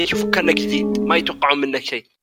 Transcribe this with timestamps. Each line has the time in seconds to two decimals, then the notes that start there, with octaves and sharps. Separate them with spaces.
0.12 G#3 A4
0.42 G#3 D4
0.73 D4
0.83 C#4
0.92 B3
1.02 C#4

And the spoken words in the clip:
يشوفوك كأنك جديد ما يتوقعون منك شيء